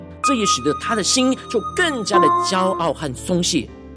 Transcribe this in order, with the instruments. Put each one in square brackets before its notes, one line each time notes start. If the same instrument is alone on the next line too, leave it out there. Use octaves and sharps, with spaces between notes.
[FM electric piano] D#6
[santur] F4 F5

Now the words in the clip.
这也使得他的心就更加的骄傲和松懈。